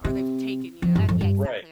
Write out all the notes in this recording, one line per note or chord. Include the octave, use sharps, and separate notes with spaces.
C3
F3
G2
F2
G2